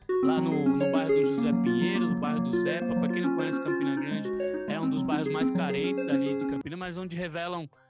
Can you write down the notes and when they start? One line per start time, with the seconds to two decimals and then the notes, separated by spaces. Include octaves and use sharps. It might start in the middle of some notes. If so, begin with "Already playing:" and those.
0.09 F#4
0.23 C4
0.37 F#3
0.52 G#4
0.66 C#4
0.81 C#5
0.95 C#4
1.09 G#4
1.23 C#4
1.38 A#3
1.52 F#3
1.66 F4
1.81 F#3
1.95 A#3
2.10 F#3
2.24 A#3
2.38 F#3
2.53 F4
2.67 C5
2.82 A#3
2.96 F#3
3.10 F4
3.24 C#4
3.39 C5
3.53 C#4
3.68 F4
3.82 C#4
3.97 D#4
4.11 G#3
4.25 F#4
4.40 C#5
4.54 D#4
4.68 G#3
4.83 C4
4.97 F#3
5.12 D#4
5.26 G#4
5.41 C4
5.55 F#3
5.70 G#4
5.84 C#4
5.98 C5
6.12 C#4
6.26 G#4
6.41 C#4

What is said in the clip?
lá no, no bairro do José Pinheiro, no bairro do Zepa. Para quem não conhece Campina Grande, é um dos bairros mais carentes ali de Campina, mas onde revelam